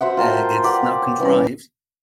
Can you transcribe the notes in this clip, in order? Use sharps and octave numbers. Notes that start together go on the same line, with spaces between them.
F#4 C5 E5 F#5
F4 A#4 G5 A5
G4 D5 F#5
C#5
E3 G3 C#4